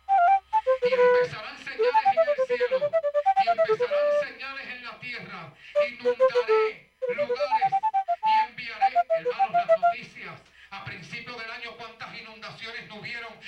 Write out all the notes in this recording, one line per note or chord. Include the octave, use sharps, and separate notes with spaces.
G5
F5
G5
A5
C5
B4
C5
B4
A4
B4
A5
G5
E5
D5
C5
B4
B4
C5
D5
E5
D5
D5
G5
G5
F5
E5
A4
B4
D5
D5
B4
C5
B4
A4
C5
B4
D5
B4
D5
A5
G5
G5
A5
G5
F5
A5
G5
F5
E5
B4
G5
F5
E5
F5